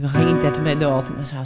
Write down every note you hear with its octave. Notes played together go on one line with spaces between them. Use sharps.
B2 B3 D4 F#4